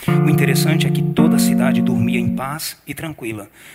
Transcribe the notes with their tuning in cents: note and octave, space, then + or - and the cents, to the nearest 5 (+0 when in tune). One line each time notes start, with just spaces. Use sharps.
D3 +0 F3 +0
F#3 -20 A#3 +0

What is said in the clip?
O interessante é que toda a cidade dormia em paz e tranquila.